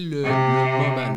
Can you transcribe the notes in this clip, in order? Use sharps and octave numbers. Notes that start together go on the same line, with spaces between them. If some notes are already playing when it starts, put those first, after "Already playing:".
C3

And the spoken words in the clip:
le, moment,